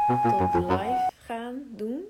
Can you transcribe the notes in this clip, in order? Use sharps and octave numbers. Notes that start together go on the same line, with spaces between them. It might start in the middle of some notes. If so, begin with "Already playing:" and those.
Already playing: G#5
B2
A#2
F#2
F2
F#2
F#5